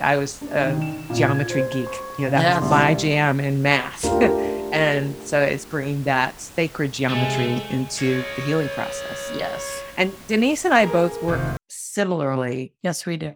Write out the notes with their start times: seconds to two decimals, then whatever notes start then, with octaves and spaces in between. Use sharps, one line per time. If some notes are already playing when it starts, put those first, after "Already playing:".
0.41 D4
0.62 D#3
0.82 E7
1.10 A#2
1.23 G#6
1.50 C5
1.87 C#6
2.28 C#3
2.44 C6
2.62 C2
4.03 A3 D4 F4 G4 A#4
7.10 C3 G#3 A3
7.98 C#5 D#5
10.80 A#3 G#4 A#4
11.28 F1 G#2 C3 D#3 F3 A3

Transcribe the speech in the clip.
I was a geometry geek, you know, that Yes. was my jam in math. and so it's bringing that sacred geometry into the healing process. Yes. And Denise and I both work similarly Yes, we do.